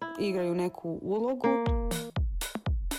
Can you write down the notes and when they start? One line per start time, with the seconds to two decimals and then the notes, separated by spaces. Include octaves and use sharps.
0.01 E4
1.44 A#3